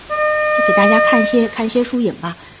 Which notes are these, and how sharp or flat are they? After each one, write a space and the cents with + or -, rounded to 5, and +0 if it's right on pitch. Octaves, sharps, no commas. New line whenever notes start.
D#5 -40